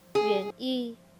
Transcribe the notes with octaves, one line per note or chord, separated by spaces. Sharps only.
G#4